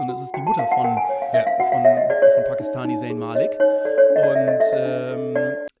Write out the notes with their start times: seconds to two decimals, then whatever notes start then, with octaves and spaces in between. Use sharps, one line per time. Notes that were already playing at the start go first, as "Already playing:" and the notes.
Already playing: F#5
0.09 F#4
0.34 F#4 G5
0.47 A5
0.59 A#4 F5
0.71 F#5
0.84 A#4 G5
0.97 G#5
1.09 C#5
1.22 F5
1.34 A#4 E5
1.47 F5
1.59 F#4 F#5
1.72 F5
1.85 C#5 E5
1.97 D#5
2.10 G#4 D5
2.22 C#5
2.35 G#4
2.60 D#4
2.85 D#4
3.10 G#4
3.35 C#5 D#5
3.60 D#4 C#5
3.85 A4 D5
3.98 C#5
4.10 D4
4.16 D#5
4.23 D5
4.35 A4 E5
4.48 D#5
4.60 A4 E5
4.73 D#5
4.85 D4
5.11 A4
5.36 D4 D5